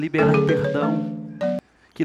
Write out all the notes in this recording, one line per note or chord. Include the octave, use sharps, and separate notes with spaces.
D3 F#3 A3 C#4 A4
G#4
B4
C#5
E3 A3 D4
F#3 B3 D5